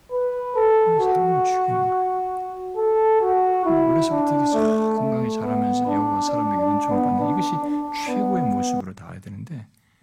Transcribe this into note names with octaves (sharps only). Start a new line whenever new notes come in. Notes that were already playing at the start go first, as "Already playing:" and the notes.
B4
A4
F#4
A4
F#4
E4
D4
A3
A3
B3
D4
D4
D4
B3
D4
D4
B3